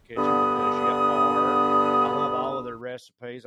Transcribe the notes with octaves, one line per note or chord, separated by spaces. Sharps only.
G2 D3 B3 B5 D#6